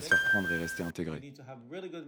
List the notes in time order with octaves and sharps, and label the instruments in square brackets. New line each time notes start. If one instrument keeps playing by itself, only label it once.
[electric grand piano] G6